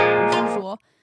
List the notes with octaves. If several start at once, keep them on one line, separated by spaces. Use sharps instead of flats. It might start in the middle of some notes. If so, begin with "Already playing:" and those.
Already playing: A#2 F3 G#3
F4